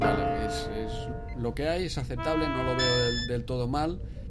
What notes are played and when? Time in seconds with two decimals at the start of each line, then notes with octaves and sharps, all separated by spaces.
0.01 G2 C3 A#3 D4 G#4 A4 F5
2.18 E4
2.79 A6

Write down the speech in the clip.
Vale, es, es, lo que hay, es aceptable, no lo veo del, del todo mal